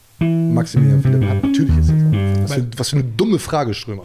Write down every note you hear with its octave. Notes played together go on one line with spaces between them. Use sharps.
E3
C#3
C3
G2
C#4
D#2
D#3
G2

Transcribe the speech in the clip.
Maximilian Philipp hat? Natürlich ist dir das aufgefallen. Was, für, was für eine dumme Frage, Strömer.